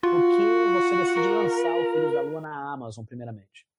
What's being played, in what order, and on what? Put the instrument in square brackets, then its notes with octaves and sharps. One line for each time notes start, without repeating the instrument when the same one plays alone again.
[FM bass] F4 [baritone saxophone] F#4
[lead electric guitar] A#4